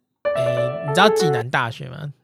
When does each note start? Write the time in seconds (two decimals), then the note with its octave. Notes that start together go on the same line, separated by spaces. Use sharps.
0.25 D5
0.35 E5
0.46 D5
0.57 D5
0.88 A4
0.99 A4
1.03 G#4
1.19 F#4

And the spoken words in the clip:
哎，你知道暨南大学吗？